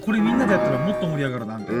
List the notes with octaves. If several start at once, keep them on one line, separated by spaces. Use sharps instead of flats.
E3
F#2
G2
E3
B2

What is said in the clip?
これみんなでやったらもっと盛り上がるな、みたいな。